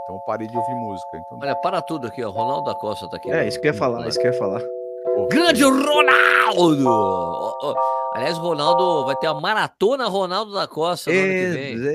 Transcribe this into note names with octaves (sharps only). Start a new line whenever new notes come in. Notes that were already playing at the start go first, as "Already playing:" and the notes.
Already playing: C#5 F5 A5
C#5 F5 A5
C#5 F5 A5
C#5 F5 A5
F#4 B4 E5
F#4 B4 E5
F#4 B4 E5
F#4 B4 E5
C5 E5 G5 A#5 D6
C5 E5 G5 A#5 D6
C5 E5 G5 A#5 D6